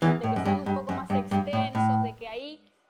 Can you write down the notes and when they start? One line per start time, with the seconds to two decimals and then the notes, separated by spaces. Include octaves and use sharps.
0.02 E2 E3
0.23 A2
0.36 F#2
0.45 G2
0.66 G2
0.89 F#2
1.10 G2
1.31 G2
1.53 A2
1.75 A2